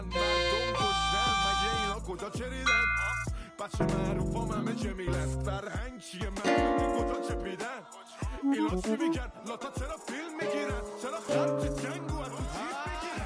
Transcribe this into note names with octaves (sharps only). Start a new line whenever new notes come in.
F4 C5
G5 D6
D6 F6 F#6 C7 D#7
G1 C#3 E3 F#3 G#3
A3 B3
C2 C3
A#3 C#4 D4 F4
C#4
D#4
F#3
A3
E4
G#3 D5
C#3 C4 D4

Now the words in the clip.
مردم گشنن. مگه اینا کجا چریدن؟ بچه معروفام همه جمیلن. فرهنگ چیه معلوم نی کجا چپیدن. اینا چی میگن؟ لاتا چرا فیلم می‌گیرن؟ چرا خرج جنگو از تو جیب